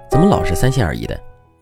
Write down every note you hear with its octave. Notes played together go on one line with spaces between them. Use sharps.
G4 D#5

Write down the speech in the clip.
怎么老是三心二意的？”